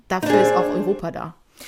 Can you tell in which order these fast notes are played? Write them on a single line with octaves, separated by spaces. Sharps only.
D#4 D4 G#4 C4